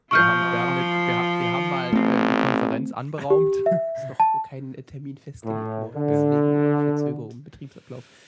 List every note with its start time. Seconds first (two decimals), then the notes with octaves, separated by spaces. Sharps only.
0.11 F3 F4 C#6 F6 G6
1.92 A1 A3 C4
3.30 G4
3.66 E5
4.20 A5
5.44 A2
5.95 D3